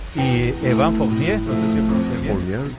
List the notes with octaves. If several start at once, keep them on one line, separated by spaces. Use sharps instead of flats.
E2 G5
E3 A3
A2
F3 A3
F2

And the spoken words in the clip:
Y Evan Fournier, no sé si lo pronuncié bien. Fournier,